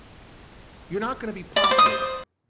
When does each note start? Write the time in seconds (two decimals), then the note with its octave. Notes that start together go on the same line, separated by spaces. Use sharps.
1.56 D5
1.64 D6
1.71 C5
1.78 D#6
1.86 C5